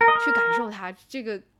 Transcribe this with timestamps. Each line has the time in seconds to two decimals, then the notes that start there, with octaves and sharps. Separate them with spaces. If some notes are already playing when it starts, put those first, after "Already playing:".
0.01 A#4
0.08 D#5
0.15 A#4